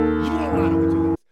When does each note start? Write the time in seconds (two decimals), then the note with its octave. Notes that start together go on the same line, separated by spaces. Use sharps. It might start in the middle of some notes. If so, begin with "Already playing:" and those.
Already playing: D#2 D#3 A4
0.52 F#2 E3